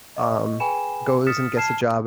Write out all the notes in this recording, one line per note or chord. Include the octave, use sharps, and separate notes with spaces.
D#5 C#6
G#4 B4 G5 G#5 B5 E7
D#6 F6 A6 B6 C#7 E7
A5 F6 G#6 C7 E7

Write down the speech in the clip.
um, goes and gets a job,